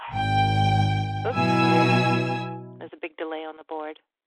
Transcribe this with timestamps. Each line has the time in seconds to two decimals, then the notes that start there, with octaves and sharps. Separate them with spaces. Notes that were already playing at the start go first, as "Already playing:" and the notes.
0.12 G#1 G5
1.34 B2 F#3 E4 G#5 E6